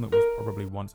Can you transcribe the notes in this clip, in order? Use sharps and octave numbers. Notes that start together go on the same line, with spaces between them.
A#4